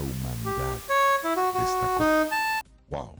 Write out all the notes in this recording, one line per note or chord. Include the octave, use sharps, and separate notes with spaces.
G4
C#5
E4
F#4
F#4
D#4
A5